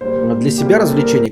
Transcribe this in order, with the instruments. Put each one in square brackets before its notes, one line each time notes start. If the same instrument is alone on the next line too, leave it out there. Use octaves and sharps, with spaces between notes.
[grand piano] A#2 G3 A#3 C5
A#2 G3 A#3 G4
A4
A#4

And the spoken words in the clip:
для себя развлечения.